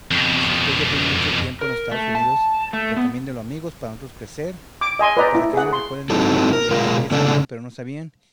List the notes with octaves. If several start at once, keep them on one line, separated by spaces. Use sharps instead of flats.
F2 B2
A#4
A3
A5
A3
B3
D6
D#5 G#5 C6
B4 C5 D5 D#5 A#5
E4
G#4 F#5
C6
G#2 F#3 C4 D#4 E4 A4
A#4
B2 G#3 F4 A#4
A2 C#3 C#4 D4 A4